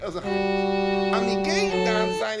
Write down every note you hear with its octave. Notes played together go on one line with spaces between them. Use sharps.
G3 F#4
F#3 A4